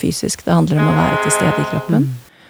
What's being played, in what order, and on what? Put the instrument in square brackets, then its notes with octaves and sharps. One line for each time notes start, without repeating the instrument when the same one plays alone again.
[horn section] C3 G#3